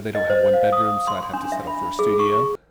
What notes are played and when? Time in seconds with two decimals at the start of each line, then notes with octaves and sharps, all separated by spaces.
0.15 D#5
0.30 C5
0.53 F5
0.72 D#6
1.07 C6
1.34 D4
1.52 E5
1.67 B5
1.99 G#4
2.19 C#6